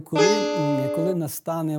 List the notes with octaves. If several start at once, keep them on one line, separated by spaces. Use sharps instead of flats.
D4 G#4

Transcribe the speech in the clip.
коли, коли настане